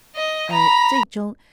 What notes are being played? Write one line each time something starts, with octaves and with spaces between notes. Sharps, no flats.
D#5
A#5 B5